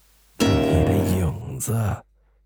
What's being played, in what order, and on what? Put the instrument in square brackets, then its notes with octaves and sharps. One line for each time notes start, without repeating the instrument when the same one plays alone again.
[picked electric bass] G1 A#2 C#4 [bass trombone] D#2 [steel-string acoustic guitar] A#4 E5